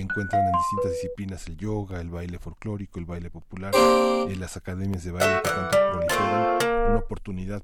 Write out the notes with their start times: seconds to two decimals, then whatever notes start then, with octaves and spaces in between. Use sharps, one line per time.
0.10 F#6
0.33 F5
0.54 C6
0.77 B4
3.73 A#3 C4 D4 G4 C5
5.20 A3 F#4 E5 F#5
5.45 E3 D#5 F#5
5.73 G3
6.09 A3 A#3 C4 F4
6.60 A#3